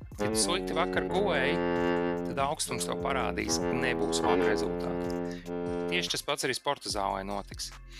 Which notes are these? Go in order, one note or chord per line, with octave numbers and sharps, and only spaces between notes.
G#2
A2
G2
F#2
F2
F2
E2
F2
E2
E2
F2
F#2
F2
E2
F2
F2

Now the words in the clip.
Ja tu slikti vakar gulēji, tad augstums tev parādīs, nebūs labi rezultāti. Tieši tas pats arī sporta zālē notiks.